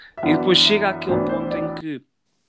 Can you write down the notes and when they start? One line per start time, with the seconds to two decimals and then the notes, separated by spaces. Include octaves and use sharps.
0.18 E5
0.23 F#2 E3 B3 D4 F#5
0.66 E5
1.08 B1 A2 E3 B3 D4 C5
1.29 C5
1.51 D5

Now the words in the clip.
E depois chega aquele ponto em que